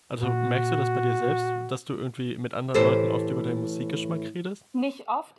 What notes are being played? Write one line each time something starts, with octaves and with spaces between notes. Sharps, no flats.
A#2 F#4
A2 E3 G4 A4 C5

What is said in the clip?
Also merkst du das bei dir selbst, dass du irgendwie mit anderen Leuten oft über deinen Musikgeschmack redest? Nicht oft.